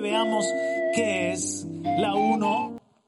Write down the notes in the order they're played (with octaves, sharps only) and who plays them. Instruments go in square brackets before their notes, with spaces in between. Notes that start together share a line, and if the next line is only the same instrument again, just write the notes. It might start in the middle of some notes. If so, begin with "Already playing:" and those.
Already playing: [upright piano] C#4 F4 A#4
[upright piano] F4 [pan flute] E5
[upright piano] A#4
C#4
F4
G2
G2
G2
E3
[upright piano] G2 [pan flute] F5
[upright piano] G2
[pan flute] G5
[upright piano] A#3
[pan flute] A5
[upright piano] A#3